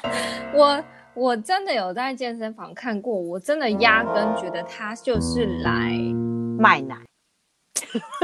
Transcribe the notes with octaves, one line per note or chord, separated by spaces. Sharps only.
C2 A#3 C5 E5 F7
F2 G3
E3 F3 A3 F4 A#4
E2
A#2